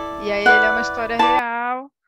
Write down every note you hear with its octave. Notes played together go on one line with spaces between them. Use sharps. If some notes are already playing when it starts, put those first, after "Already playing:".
Already playing: E4 A4 D5
E4 B4 D5 F#5
E4 B4 D5 A5